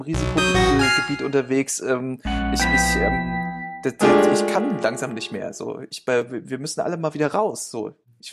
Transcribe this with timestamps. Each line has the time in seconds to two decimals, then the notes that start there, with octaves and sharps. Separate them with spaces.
0.13 B1
0.37 F#3 D#6 G6
0.54 A1 F#4 A#6
0.79 G#5 F6 C7
2.25 A#1 G#3 C#4 F#5
2.60 F3 B3 E4 G5 B6
4.01 G#3 A3 D4 F4 G4 G#4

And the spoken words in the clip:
Risikogebiet unterwegs, ähm, ich, ich, ähm, ich kann langsam nicht mehr, so ich, wir müssen alle mal wieder raus, so ich